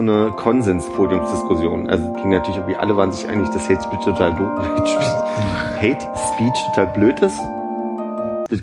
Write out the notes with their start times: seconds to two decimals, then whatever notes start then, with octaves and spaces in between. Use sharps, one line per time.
0.13 F3 C5
0.33 C3
0.54 F3
0.73 A#3
0.87 C5
0.94 A3 D5
1.13 C4 C5
1.34 A#2
1.54 A#2
1.75 G3
1.94 C4
2.15 G3 A#4
2.35 D#4 A#4
2.54 A#3 C5
2.75 F3
2.95 A2
3.15 A2
3.35 G3 A#4
3.55 D#4
3.75 A#3
3.95 G3
4.15 G2 A#4
4.35 G2 C5
4.56 G2 D#5
4.76 G2
4.96 A#3 F5
5.16 D#3
5.36 D#3
5.56 D#4
5.76 G3 G5
5.97 C4
6.16 D#3 A5
6.30 A#5
6.36 D#3
6.44 A5
6.57 D#3 A5
6.78 D4
6.97 A3
7.17 D4
7.38 A#2 G5
7.57 A3
7.78 A#2
7.98 A#2 D#5
8.17 A#2 D#5